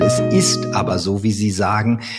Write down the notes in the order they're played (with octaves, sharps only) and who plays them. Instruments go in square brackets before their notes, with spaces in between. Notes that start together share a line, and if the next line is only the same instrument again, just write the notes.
[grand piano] B2 [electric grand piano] D#5
[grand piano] G#3 D#4 F#4
B2